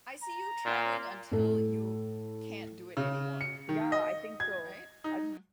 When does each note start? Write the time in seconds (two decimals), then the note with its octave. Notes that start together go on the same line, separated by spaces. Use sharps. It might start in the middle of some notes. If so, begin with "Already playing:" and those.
0.22 A#5
0.65 A#2
1.32 A2 A4
2.97 C#3
3.41 C#7
3.69 D#3
3.92 D#5
4.40 G#6
5.04 D#4